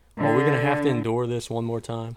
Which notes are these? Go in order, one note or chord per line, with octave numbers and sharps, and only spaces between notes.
D3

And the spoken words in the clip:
Are we going to have to endure this one more time?